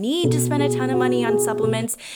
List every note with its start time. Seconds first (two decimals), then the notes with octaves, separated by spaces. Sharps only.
0.23 B2 A4
0.58 G#4
0.93 F#4
1.28 G#4
1.62 B2 A4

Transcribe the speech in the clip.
need to spend a ton of money on supplements.